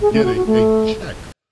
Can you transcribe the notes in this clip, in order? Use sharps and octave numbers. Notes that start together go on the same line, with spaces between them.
G#4
A3
F#4
F#4
A3